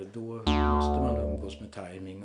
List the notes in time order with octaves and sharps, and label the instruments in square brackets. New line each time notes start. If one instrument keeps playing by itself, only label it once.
[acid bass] D2